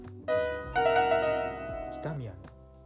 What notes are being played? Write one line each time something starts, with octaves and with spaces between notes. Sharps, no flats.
B4 D#5
A#4 F#5
E5
F#5
E5
D#5